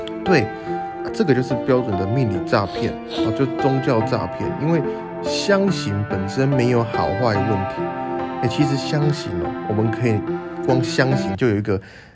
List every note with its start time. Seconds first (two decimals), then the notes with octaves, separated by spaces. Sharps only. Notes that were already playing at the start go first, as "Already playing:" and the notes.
Already playing: F3 A3 E4
0.26 G4
0.67 F3
1.08 A#3
1.51 D4
1.92 F4
2.34 E3
2.76 A#3
3.18 E4
3.59 G4
4.00 C3
4.43 F3
4.84 A3
5.26 D4
5.67 D3
6.10 G3
6.52 D4
6.94 G4
7.35 C3
7.77 F3
8.19 C4
8.60 E4
9.02 F3
9.44 C4
9.85 E4
10.27 F3
10.69 E3
11.11 G3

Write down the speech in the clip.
对，啊这个就是标准的命理诈骗啊，就宗教诈骗。因为相形本身没有好坏问题，哎，其实相形哦，我们可以光相形就有一个